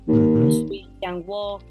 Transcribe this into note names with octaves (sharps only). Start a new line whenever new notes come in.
D#2